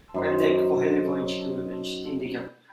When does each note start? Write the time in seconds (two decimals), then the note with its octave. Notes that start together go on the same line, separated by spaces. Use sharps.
0.14 F#2 D#4 C5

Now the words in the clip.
Qual é a ideia que for relevante, que a gente entender que a,